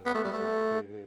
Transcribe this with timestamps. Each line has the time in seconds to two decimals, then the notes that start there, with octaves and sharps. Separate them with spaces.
0.06 B3
0.15 A3
0.24 G3
0.33 A3